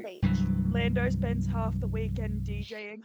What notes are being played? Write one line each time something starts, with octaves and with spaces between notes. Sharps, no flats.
C2 G2 E3 F#3